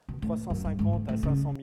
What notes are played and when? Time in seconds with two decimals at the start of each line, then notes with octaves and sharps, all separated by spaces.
0.08 B2
0.22 A2
0.50 F#2
0.65 G2
0.79 G#2
0.93 A2
1.09 A2
1.23 C#3